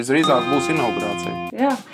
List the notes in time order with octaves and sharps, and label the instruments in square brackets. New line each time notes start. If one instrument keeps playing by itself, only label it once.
[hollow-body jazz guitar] F2 F3 [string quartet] F4 [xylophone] D#6